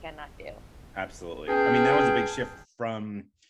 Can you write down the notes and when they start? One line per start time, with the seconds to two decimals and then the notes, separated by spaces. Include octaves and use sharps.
1.48 B3 C#4 G#4 G5 A5